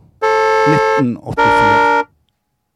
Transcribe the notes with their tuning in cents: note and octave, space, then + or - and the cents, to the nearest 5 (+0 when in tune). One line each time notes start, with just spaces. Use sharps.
A4 +0 C5 +45
D4 -15 A#4 +0